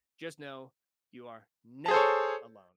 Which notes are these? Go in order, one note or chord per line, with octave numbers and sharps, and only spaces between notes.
G#4 A4 C5 C#5 A5